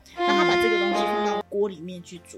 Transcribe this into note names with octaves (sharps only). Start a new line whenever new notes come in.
F4
G#3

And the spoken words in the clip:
那它把这个东西放到锅里面去煮。